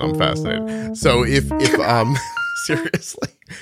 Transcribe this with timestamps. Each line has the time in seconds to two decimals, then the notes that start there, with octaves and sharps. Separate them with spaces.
0.03 D#3
0.46 A3
1.02 C#2
1.51 D#4
1.88 A#5
2.37 F6
2.70 E4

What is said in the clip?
I'm fascinated. So if if um seriously,